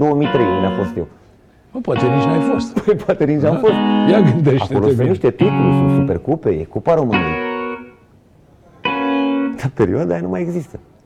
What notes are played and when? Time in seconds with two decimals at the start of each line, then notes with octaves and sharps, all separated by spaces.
0.24 F#3 A#3 F4 B4
1.96 A#3 C#4 F#4
3.68 G#3 B3 D#4 F#4
5.41 C#3 F#3 C#4
7.13 B3 F#4 A#4 C#5
8.85 A#3 C#4 F#4 B4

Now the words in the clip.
unde am fost eu. Bă, poate nici n-ai fost. Păi poate nici am fost. Ia gândește-te Acolo sunt bine. niște titluri, sunt supercupe, e Cupa României. Dar perioada aia nu mai există.